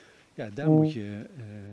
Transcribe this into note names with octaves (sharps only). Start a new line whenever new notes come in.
D#3